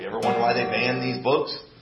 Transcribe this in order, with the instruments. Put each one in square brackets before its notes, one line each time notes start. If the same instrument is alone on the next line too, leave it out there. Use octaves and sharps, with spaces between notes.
[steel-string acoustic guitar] F#3 G3 A#3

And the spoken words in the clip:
You ever wonder why they ban these books?